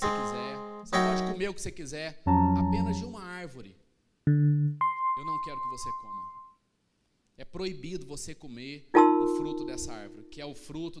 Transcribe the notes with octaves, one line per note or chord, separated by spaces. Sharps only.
G#3 C4
F#2 D#4 E4 C#5 G5 B5
F2 F3 F#3 C#4 A5 A#5
D3
C6
D#4 F4 A#4 A5 C6 E6